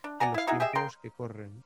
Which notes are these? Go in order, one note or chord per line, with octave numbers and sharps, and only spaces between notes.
D4
D5 F#5 G#5 A#5
E4 F5
D#4 E4 F#4 G#4
G4 G#4 D#5 E5
C#3 A#4 G5 C6